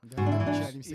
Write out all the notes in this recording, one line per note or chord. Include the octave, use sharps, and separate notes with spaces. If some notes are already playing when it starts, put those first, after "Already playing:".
G#2 F#4
D4
E4
E3
D4